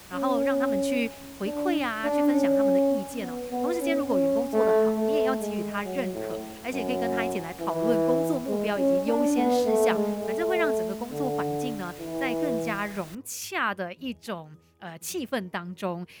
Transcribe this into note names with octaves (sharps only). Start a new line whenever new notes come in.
C#4
D4
D4
C#4
B3
B3
C#4
C#4
A3
A3
G#3
F#3
A2
F#2
E3
G#3
C#4
D4
B3
A3
G#3
A3
D3
E3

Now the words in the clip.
然后让他们去回馈啊，去分享他们的意见哦。同时间，如果员工做得好，你也要给予他认可，而且可以跟他一起来讨论工作目标以及优先事项。反正会让整个工作环境呢，在更加融洽的一种呃气氛当中。